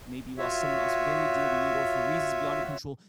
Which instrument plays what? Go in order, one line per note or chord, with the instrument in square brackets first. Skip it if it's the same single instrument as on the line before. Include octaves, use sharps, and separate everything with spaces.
[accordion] F4 F#4 C#5 E5